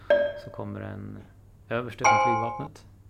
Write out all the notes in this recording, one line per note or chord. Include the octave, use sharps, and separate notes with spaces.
D5
C5 G5 G#5 C6